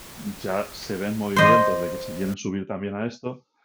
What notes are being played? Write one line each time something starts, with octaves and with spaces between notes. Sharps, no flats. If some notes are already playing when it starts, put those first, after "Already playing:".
C5 D#5